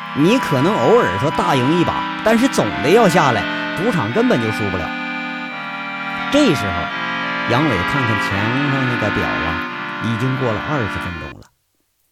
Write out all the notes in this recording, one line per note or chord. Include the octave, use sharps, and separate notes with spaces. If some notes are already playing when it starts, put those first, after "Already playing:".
Already playing: E3 G3 A#3 C6
B5
E3 G3 C4 D#4
C3 F3 A3 D4 F5
E5
D#5
E5
F3 G#3 B3 D4 F#5
G5
G5
D#3 G3 A#3 C#4
F#5
F5
C3 F3 A#3 C#4 E4 D#5
D5
G#4
G4
C3 D#3 F#3 B3 D4 F#4
F4
C3 D#3 G3 A#3 D4
F4
F4